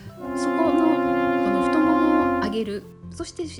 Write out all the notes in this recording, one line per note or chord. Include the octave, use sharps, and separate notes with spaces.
C4 C#4 F4